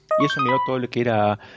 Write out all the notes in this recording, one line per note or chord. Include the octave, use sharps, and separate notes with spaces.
D#5
C#6
G6
D#6
B5